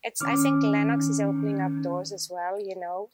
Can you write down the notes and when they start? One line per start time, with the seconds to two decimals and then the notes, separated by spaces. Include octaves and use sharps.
0.21 D#3 C#4 D6 F6